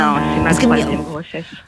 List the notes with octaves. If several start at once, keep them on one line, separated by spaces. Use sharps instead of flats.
D#2 D3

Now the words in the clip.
Non, c'est ma troisième grossesse.